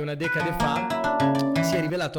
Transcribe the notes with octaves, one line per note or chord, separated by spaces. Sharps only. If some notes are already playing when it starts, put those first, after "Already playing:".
B4
F3
A#3
F#3
E4
D4
C#3
D5
E3
E3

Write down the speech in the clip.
una decade fa, si è rivelato